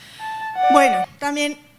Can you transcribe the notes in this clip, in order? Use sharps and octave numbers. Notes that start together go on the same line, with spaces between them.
A5
D5 F#5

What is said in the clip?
Bueno, también